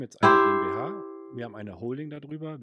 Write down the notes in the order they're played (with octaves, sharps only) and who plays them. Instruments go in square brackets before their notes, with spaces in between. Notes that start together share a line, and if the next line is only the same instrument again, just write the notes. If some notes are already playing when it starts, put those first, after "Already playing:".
[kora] E4 G4 C5